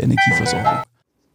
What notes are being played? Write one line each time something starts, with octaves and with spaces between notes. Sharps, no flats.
G5 B6
E2 B3
B4 F#5
D#5 F5 G#5 A5 E6